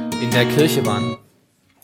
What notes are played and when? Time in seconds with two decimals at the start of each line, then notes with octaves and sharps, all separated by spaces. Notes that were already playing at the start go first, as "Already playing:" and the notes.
Already playing: B2 A#3 D#4
0.12 A#4
0.32 B2 A#3 D#4 F#4
0.59 G#4
0.85 C#5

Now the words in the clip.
in der Kirche waren.